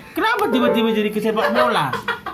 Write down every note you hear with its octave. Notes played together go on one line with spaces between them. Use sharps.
A#4
A4 C5
D5
A4 C5
A#4 D5
C5 D#5